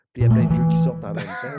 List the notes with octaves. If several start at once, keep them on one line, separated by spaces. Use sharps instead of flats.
A#2
A3
E3
E3